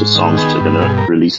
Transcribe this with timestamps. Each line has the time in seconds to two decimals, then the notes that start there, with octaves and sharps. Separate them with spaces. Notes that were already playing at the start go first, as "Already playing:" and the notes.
Already playing: G#2
0.15 D#3
0.37 B3 G#4
0.60 G2
0.82 B2 G#4
0.98 A#4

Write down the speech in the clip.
of songs which they're going to release